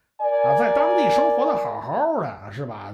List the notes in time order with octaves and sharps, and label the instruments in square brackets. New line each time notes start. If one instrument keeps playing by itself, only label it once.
[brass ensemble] A#4 D5 G#5